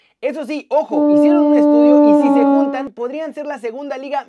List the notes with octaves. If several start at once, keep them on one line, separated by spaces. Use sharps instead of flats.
D4
C#4